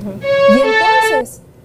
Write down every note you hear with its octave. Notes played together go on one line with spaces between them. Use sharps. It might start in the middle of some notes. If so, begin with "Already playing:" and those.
C#5
A4